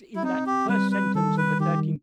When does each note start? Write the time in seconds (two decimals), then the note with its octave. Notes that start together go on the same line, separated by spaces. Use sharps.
0.16 E4
0.23 C4 D#4
0.46 G4
0.69 G3 B4
0.92 B4
1.15 D#3 A4
1.37 B4
1.60 D#3 G4